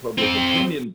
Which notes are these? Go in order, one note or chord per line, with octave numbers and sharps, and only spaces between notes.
F3 C4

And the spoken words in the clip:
public opinion